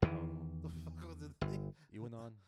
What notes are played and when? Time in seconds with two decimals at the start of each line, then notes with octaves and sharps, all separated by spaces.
0.02 E2 D#3 E3
1.41 G1